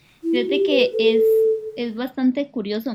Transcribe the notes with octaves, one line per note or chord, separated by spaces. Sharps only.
E4
F#4
G4
B4
A4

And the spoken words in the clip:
Fíjate que es, es bastante curioso.